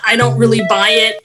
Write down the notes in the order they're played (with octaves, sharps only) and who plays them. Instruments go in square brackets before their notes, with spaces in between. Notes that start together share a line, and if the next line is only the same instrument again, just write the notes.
[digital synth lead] G6
C3
E5
D#5